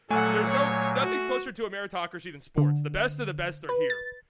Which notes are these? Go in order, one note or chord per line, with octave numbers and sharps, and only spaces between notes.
A#2 F#3 A3 A4 F#5 G#5
C#5
F#4
D3
B4
A6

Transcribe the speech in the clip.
there's no nothing's closer to a meritocracy than sports. The best of the best are here,